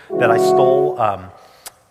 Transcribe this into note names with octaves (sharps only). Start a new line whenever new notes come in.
C#3 E3 G#3 E4 F#4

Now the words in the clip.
that I stole. Um,